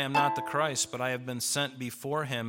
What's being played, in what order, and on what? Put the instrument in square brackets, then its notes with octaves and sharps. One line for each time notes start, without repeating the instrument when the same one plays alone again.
[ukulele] E4 C5 A5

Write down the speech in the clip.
am not the Christ, but I have been sent before him.